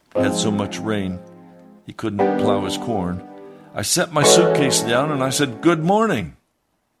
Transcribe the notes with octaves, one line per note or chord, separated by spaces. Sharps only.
G#2 F3 G#3 C4
D#3 G3 B3 D4 G4
E3 G#3 C#4 F#4 A4